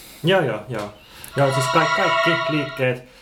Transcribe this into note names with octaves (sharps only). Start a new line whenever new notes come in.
E5 B5 C#6 F6 A#6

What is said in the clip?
Joo, joo, joo. Joo, siis kaikki, kaikki liikkeet,